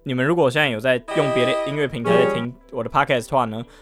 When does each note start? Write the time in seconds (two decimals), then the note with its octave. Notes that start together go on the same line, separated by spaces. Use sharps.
1.09 E4 G4 D#5
2.05 F3 G3 C#4 G#4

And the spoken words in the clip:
你们如果现在有在用别的音乐平台在听我的 podcast 的话呢，